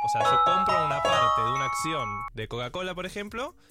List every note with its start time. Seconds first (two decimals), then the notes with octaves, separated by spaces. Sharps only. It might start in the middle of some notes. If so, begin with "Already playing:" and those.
Already playing: G#5
0.20 C#5
0.25 B4 E6
0.47 C#5
0.69 D#5 B5
0.91 E5
1.05 C#5
1.12 D#5 C#6
1.56 C#7
1.99 C#7